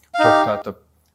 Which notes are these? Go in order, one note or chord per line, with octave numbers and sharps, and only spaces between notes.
D#4 G4 F5